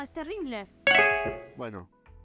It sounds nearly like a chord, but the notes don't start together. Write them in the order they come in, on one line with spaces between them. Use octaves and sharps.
C#5 F#5 E5 G#4